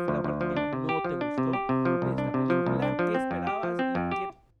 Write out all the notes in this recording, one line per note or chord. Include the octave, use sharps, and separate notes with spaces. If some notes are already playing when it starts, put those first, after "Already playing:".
Already playing: F3
D2
D2
F3
D4
C3
G4
F3
D4
C3
G4
C3
F3
C2
D4
C3
F3
C2
D4
F3
C4
F2
G4
F3
C4
F2
G4